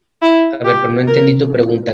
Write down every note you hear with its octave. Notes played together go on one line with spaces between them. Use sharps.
E4
G4
A#4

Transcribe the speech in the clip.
A ver, pero no entendí tu pregunta.